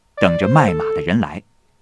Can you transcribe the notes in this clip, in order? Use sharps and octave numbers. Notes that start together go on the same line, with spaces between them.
D5
C5
A4